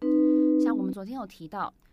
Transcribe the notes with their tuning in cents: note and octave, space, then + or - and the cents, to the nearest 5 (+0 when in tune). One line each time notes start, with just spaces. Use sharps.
C4 +0 D#4 -20 B4 +0